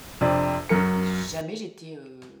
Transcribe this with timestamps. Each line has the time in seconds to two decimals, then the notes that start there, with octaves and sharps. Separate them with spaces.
0.21 F2 C3 D4
0.69 F#2 F#3 A#4 C#7